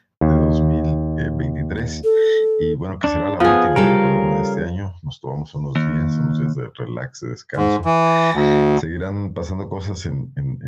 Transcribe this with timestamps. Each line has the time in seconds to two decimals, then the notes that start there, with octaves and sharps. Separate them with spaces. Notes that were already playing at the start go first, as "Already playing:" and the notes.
0.21 D#2
2.04 A4
3.04 D4
3.40 F3 B3 G#4
3.76 C#3 G3 A4 A#4 F5
5.76 D#2
7.57 G#2
7.85 E3
8.34 D2